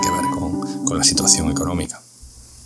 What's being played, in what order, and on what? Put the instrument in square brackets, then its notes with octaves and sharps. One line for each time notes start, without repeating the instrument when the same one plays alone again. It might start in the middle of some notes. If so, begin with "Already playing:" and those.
Already playing: [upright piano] C#3 G3 D4 [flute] B5
[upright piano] C#3
G3 D4
C#3
G3 D4
C#3